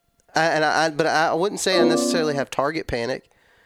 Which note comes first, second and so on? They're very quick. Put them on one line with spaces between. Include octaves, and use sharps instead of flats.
D5 F4 C#4 B3